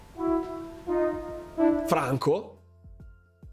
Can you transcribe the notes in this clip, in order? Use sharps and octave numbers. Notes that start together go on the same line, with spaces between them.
E4 F#4
D#4 F4
D4 E4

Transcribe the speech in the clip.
Franco.